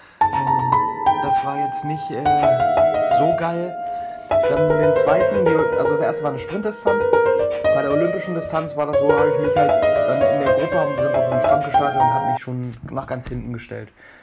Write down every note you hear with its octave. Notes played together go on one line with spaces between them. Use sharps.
A5
A#5
A#5
A#5
B5
G5
F#5
E5
F5
E5
D#5
F5
E5
B4
B4
A#4
B4
C5
C#5
C5
B4
A#4
A#4
B4
A#4
A#4
B4
A#4
C5
D5
D#5
D5
C#5
A#4
B4
B4
F5
E5
D#5
D5
C#5
C5
C#5
D5
E5
E5
E5
F5
G5
A#5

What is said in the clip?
Ähm, das war jetzt nicht äh, so geil. Dann den zweiten, die, also das erste war eine Sprintdistanz. Bei der olympischen Distanz war das so, habe ich mich halt dann in der Gruppe, sind wir vom Strand gestartet und habe mich schon nach ganz hinten gestellt